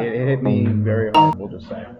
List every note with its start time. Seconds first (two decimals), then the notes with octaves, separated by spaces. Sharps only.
0.45 G#2
1.15 D#3 A#5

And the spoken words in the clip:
It, it hit me very hard, we'll just say.